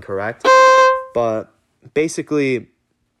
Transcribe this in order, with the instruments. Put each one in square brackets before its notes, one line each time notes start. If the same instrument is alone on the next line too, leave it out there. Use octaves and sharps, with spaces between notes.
[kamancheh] C5